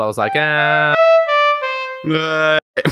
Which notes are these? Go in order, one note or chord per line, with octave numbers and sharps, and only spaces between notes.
G5
F5
E5
D5
C5